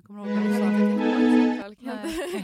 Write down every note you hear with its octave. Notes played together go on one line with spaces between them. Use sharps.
G#3 B4
B3 D#4 A4 G#5 A5